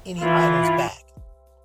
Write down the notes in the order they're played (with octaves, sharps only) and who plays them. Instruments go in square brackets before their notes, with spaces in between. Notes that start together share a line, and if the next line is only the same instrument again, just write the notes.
[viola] E3 F4